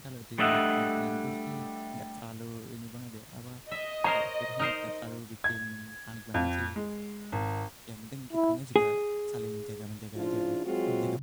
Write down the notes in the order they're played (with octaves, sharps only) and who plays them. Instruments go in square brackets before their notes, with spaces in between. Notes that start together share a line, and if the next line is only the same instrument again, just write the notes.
[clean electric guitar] G3 A3 D4 D#5 E5 F#5
[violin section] D#5 [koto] E5
[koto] A#4 C5 C#5 [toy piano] A#5
[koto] D#4 A#4 C5
[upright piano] G#6
F2
G#3
G#1
[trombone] E4
[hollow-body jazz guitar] G#4
[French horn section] C#3 F3 D4 E4 F4
F#3 G#3 C4 F4 F#4 G#4